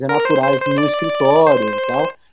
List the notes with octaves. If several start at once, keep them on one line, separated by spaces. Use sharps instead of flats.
A#4
C5
C5
C5
D5
C5